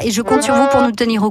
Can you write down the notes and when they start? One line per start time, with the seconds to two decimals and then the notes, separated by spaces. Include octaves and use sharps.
0.25 G3
0.30 A4
0.36 D4
0.41 A3
0.47 C#4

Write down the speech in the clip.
et je compte sur vous pour nous tenir au